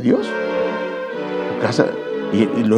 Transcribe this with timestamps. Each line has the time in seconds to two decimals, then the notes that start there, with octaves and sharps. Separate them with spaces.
0.14 F#3 A3 D4 A#4 C5
1.12 D#3 F#3 B3 D4 A4 B4
1.62 A4 B4
2.10 E3 G#3 C#4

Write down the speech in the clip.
Dios, o casa, y lo